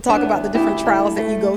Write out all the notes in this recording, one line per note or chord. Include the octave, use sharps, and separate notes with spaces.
B3 D4
D2
D2 E4 G4
A3
A3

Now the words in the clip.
talk about the different trials that you go